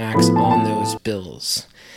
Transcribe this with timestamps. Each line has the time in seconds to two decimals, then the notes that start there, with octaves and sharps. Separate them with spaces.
0.14 A2 F3 B3 B5
0.36 A5
0.43 G5
0.51 A5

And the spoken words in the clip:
acts on those bills.